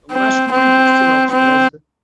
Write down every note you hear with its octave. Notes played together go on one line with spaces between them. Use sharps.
C4
C4
C4